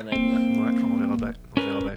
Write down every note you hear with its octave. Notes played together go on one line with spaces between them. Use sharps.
A#3 C4
C#4 A#4 B4